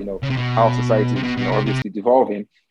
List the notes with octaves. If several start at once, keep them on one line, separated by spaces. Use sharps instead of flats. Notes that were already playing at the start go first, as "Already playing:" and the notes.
C#3
C3
B2
C3
B2
B2
C3
C3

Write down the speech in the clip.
you know how society is you know obviously devolving